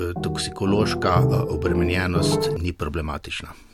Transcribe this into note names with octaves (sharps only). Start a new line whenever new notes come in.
D#2 D#3 G3 F#4
E2 B2 G3 F4
F4
F#4
A4
C2 C3 D#3
A#1 A#2 F3
G1 G2 E3 G#4
A4